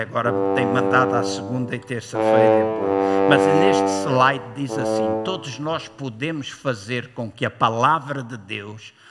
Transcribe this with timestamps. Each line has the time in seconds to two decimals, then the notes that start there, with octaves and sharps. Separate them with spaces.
0.25 G2
2.15 A2
2.79 G2
4.69 A2